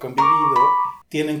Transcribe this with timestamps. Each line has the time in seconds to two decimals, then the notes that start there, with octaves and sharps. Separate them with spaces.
0.18 A#4 A#5 C#6 D6
0.56 B5